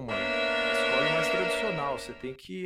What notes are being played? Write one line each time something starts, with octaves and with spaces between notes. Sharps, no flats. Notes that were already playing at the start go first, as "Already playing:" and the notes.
A#3 B3 D4 A#4 C#5 E5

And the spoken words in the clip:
mano, a escola é mais tradicional, você tem que